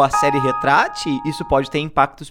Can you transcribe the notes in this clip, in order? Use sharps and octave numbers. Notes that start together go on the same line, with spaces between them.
G#5 A#5 D#6